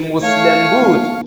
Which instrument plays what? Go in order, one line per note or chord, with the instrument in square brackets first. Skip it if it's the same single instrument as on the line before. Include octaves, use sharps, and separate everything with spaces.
[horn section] A3 [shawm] C#5 [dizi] F5